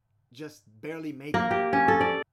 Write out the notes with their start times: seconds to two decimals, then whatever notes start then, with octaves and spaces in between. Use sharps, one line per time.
1.34 A#3
1.51 G4
1.73 C#4
1.88 A4
2.01 D5